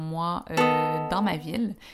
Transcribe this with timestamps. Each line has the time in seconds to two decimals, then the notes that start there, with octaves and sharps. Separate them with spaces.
0.57 B3 A4 D#5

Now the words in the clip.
mois euh, dans ma ville,